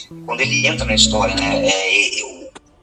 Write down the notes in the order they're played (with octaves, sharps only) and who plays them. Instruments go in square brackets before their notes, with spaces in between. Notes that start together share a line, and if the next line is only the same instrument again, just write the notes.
[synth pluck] E3
B2 A3
B3
B1
A3
C#4
A2 B3
C#4
E3
A3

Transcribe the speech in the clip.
quando ele entra na história, né? É, eu,